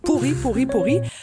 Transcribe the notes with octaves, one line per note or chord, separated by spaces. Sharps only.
F4
C3
C2
C4
C#5
A#2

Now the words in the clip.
Pourrie, pourrie, pourrie.